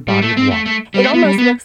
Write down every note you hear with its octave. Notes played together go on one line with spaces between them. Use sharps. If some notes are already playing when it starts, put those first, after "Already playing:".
G3
A3
C4
A3
A3
G3
A3
B3
G3
B3